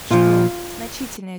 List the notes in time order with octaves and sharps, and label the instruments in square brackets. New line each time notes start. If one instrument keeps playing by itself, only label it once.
[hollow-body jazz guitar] A#2 F3 F4